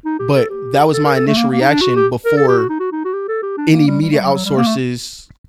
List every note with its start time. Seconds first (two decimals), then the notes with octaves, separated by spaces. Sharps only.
0.05 D#4
0.19 G4
0.35 A4
0.49 G4
0.93 A4
1.04 A#4
1.16 A4
1.27 A3
1.37 A#3
1.52 A#3
1.61 D#4
1.67 D4
1.81 F#4
1.96 G4
2.25 A#4
2.37 A4
2.48 G4
2.58 F#4
2.69 D#4
2.80 F#4
2.92 D#4
3.05 F#4
3.14 G4
3.28 A4
3.42 G4
3.57 D4
3.73 A#3
3.87 G3
4.02 G3
4.12 A3
4.18 G3
4.23 F#3
4.34 F#3
4.45 G3
4.57 A#3
4.67 A3